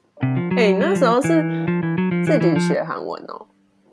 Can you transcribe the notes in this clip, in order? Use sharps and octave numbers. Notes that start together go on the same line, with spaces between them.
C3
F3
F#3
G3
F3
E3
F3
E3
F#3
F3
E3
E3
F3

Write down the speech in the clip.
哎、你那时候是自己学韩文哦？